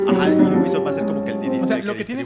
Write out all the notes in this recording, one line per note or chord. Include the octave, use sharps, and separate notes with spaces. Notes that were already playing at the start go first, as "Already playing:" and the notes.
Already playing: G3
F#3
G3 D#4
F#3 D4
F3 C#4
G3
C#4
G#3
C4